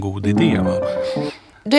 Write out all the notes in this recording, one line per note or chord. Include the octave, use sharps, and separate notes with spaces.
G#2
A2
F#2
C5
D5
C5
D3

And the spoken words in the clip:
god idé. Va? Du,